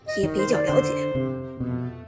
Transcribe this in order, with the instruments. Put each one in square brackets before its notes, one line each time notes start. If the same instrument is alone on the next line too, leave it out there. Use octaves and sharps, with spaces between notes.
[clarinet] D#5
[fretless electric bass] D#3
[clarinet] C5
D5
[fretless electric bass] D3 [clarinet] C5
[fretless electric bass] C3
B2